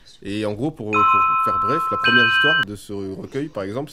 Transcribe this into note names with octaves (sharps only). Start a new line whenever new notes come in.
C6 E6 D#7
G6 D#7 F#7